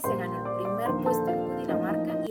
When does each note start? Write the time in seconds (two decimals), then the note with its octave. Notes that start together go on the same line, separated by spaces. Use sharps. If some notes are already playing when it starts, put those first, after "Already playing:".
0.04 A#1 A#2 G3 A#3 C5 C6
0.45 D5 D6
0.65 D5 D6
0.86 D#2 D3 F3 A#3 C5 C6
1.06 A4 A5
1.27 F4 F5
1.68 A1 A2 F3 A#3 D#4 D#5
1.89 D#4 D#5
2.09 D#4 D#5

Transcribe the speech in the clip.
se ganó el primer puesto en Cundinamarca y